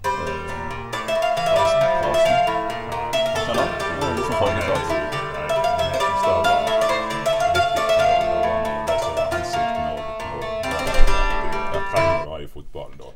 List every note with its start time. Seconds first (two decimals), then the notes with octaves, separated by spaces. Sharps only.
0.04 G3 C5
0.27 G3
0.49 A#2
0.71 A#2
0.93 A2 D5
1.08 E5
1.15 A2
1.22 F5
1.37 E3 F5
1.46 E5
1.56 G3 D5
1.65 E5
1.81 F3
2.03 A2
2.14 E5
2.25 F3 F5
2.47 A2
2.70 A#2
2.92 A#2
3.13 A#2 E5
3.26 A#4
3.35 A3 A4
3.54 G4
3.58 G3 F4
3.80 G3 G4
4.01 G3 A4
4.17 G4
4.23 A2
4.32 E4
4.46 G3 D4
4.61 C4
4.68 D3
4.75 D4
4.90 G3 E4
5.12 D3 G4
5.34 G3
5.49 E5
5.56 G3
5.64 F5
5.78 C3 E5
5.94 C5
6.00 G3 D5
6.23 A3 E5
6.44 A3 F5
6.67 A2 E5
6.81 D5
6.89 A2 C5
7.10 D3 D5
7.26 E5
7.33 A3
7.40 F5
7.54 A3 F5
7.76 A3 D5
7.89 E5
7.99 F3 F5
8.21 A3
8.43 A2
8.65 A2
8.87 A#2 E5
9.02 D5
9.09 A#2
9.17 E5
9.31 F3 F4
9.53 A3 A#3
9.75 A3
9.97 A3
10.20 A#2
10.42 A3
10.63 G3 C4
10.71 D4
10.79 C4
10.86 G3 D4
10.94 C4
11.07 G3 D4
11.30 A2
11.52 G3
11.74 G3
11.96 D3 E4